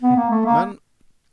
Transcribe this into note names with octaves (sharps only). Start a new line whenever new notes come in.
B3
A#3
A3
A#3